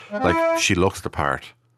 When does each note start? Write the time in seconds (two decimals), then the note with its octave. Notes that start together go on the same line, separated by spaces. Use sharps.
0.12 G#3
0.19 C4
0.26 E4